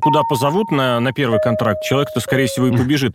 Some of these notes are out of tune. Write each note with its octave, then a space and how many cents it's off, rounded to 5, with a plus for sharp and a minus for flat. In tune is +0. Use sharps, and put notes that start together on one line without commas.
A#5 -30
D#5 -5
C#5 -30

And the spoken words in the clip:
куда позовут на, на первый контракт, человек-то, скорее всего, и побежит.